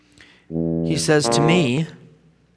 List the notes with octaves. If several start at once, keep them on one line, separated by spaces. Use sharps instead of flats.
E2
C#2 A#2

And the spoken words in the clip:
He says to me,